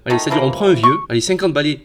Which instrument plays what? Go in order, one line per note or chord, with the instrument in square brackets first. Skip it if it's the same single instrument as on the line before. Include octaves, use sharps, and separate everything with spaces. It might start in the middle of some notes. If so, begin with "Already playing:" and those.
[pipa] D#3 A3 D#4
E3 F3 A#3
C#6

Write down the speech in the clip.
C'est-à-dire, on prend un vieux, allez, 50 balais.